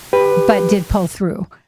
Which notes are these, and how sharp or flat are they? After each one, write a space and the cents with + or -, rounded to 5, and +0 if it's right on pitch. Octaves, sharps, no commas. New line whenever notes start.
G4 +20 B4 +5